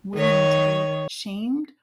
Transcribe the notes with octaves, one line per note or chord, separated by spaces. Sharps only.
D#3 C#5